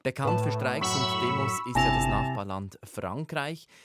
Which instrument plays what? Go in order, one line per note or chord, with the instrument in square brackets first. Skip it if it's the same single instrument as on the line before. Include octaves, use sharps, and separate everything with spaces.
[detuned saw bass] A2 [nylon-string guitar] B4 A5
[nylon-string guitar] F#2 [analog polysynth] B5 C#6 E6
[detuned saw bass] G1 [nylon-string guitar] C3 E4 [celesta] G#5 A#6 F7 [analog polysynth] A5